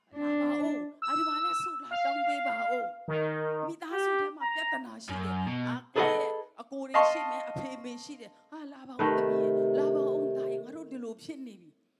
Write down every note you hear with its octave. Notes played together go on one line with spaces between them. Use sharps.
D4
E6
F5
D#3
G4
A#5
F#2
B2
G#4 A4 B4 C5 D#5 F#5
D#5 F5 A5 C6 C#6
C3 D#3 A3 B4